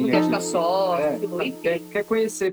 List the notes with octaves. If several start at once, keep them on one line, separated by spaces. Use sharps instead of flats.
F3 D#4 A4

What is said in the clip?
não aqui. quer ficar sócio, é, Quer, quer conhecer